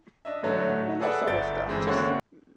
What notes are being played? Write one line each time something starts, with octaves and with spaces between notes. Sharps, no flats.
D4 D#5 E5
A2 D3 F#3 A3
G#4 A4 B4 D5 E5 F#5
G1 G6 A6 D7
E3 G#3 C4 E4
D3 A#3 C4 C#4 F#4